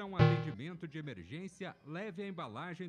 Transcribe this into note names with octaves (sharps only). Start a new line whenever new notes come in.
A#2 D#3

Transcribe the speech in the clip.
a um atendimento de emergência, leve a embalagem